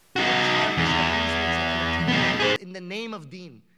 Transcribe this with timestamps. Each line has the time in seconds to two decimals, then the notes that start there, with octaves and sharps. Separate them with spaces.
0.16 D#4 F#4
0.78 E2
2.08 B3 D#4
2.40 G#4 C5